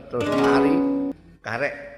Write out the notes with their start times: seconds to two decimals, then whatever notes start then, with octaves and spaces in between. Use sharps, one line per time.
0.20 D4
0.26 G#3
0.32 C#4
0.38 F#3
0.44 B3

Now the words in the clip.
terus mari karek